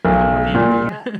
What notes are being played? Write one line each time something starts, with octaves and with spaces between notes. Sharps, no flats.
B1
A#2